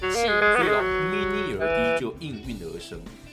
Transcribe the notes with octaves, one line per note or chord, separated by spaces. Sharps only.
F#3
A#3
G#3
G#3
B3
F#3
G#3
F#3
E3